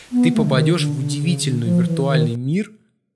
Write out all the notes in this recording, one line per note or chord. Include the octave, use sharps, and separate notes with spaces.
B3
A3
D3
D#3
D3
D3
C#3
D3
F3
E3
D#3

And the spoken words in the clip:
Ты попадешь в удивительный виртуальный мир,